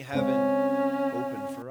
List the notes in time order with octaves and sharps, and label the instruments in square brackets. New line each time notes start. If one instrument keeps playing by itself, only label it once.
[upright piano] C#3 G#3 C4 [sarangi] C#4